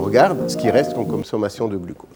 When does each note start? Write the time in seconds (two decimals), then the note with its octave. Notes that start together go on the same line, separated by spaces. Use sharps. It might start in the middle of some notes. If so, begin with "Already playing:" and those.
Already playing: D#3 G3 C4 G4
0.38 D3 F3 A#3 C5
0.55 D#5
0.64 F5
0.72 D#5
1.06 D#3 A#3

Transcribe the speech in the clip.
regarde ce qui reste comme consommation de glucose.